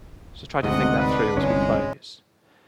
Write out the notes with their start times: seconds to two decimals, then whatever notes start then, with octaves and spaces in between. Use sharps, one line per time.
0.63 D2 G#2 C3 A4 D#5 F#5
0.99 D4 B4
1.36 G1 C2 G#3 C#4